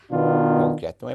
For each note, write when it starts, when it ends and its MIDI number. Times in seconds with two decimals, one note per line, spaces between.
0.12 0.75 47
0.12 0.75 51
0.12 0.75 59
0.12 0.75 62
0.12 0.75 65